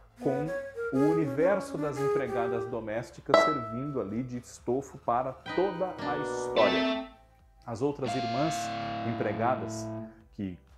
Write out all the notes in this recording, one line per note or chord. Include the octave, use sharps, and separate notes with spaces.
B3
C#5
A#4
G#4
C#4
C#4
D4
G#4
G4
E5
D#4 B4 G5
B2 A#3 D4
A3 C4
A2 F5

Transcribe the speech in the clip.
com o universo das empregadas domésticas servindo ali de estofo para toda a história. As outras irmãs empregadas que